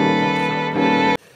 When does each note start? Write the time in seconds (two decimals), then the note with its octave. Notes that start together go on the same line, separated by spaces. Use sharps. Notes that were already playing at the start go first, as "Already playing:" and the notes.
Already playing: D#3 G3 A#3 C#4 A4 B4
0.75 D#3 G3 A#3 C#4 A4 B4